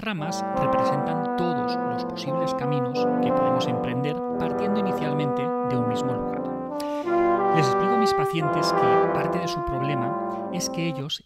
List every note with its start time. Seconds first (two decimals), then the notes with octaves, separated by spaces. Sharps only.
0.20 A2 G3
0.54 C4
0.88 B3
1.57 A2 F3
2.25 C4
2.60 B3
2.92 G2 D3 F3 B3
3.27 C4
3.62 B3
4.29 E2 B2 G3
4.97 B3
5.66 F2 D3 G3
6.34 C4
6.69 D4
7.03 B2 G3 F4
7.38 G4
8.39 F2 E3 G3 F4
8.74 G4
9.08 F4
9.76 A2 G3
10.45 C4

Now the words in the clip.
ramas representan todos los posibles caminos que podemos emprender partiendo inicialmente de un mismo lugar. Les explico a mis pacientes que parte de su problema es que ellos